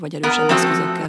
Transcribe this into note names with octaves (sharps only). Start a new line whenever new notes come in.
B3 A#4 A#5
F3 A3 C4 F#4 G#4 A4